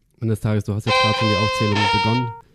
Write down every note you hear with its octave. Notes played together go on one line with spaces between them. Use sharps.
C5 G5
C5
A#4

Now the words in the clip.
Des Tages, du hast jetzt gerade schon die Aufzählung begonnen,